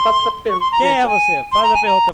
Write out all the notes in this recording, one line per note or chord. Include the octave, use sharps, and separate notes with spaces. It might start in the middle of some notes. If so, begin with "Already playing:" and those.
Already playing: C6
C#6
C6
A#5
A#5
G#5
C6
A#5
G#5
A#5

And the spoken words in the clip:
Faça a pergunta. Quem é você? Faz a pergunta.